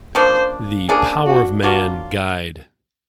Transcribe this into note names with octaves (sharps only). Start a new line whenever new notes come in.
C#3 F3 A#3 D4 C5
C#3 F3 A#3 D4 G#4
F#4
F#3 A#3 D4 F4 F#4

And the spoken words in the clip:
the Power of Man guide